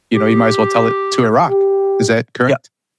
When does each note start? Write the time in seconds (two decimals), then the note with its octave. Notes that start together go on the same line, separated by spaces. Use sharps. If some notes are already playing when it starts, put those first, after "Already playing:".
0.14 G4
1.50 G4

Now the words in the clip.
You know, you might as well tell it to a rock. Is that correct?